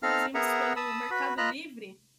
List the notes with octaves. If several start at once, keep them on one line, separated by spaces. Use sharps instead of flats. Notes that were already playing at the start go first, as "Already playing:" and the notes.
C4 D#4 A4 F5 A#5 F6
B3 G#4 A#4 E5 F#5 A#5
A5 B5 D#6 E6
F#4 B4 B5
F4 D#5 A#5 B5 F#6